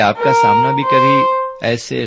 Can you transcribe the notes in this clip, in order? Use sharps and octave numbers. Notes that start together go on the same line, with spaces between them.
A#4
C5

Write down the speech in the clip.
آپ کا سامنا بھی کبھی ایسے